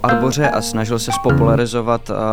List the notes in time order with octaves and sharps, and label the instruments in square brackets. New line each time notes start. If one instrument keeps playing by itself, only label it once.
[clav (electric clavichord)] A#3 F4 [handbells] F5 E6 G6
[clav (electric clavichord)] A#3 [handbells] G#5 G#6
[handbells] G5 C#6
[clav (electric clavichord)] E2 [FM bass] C#3 [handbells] F6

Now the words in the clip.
Arboře a snažil se spopularizovat uh,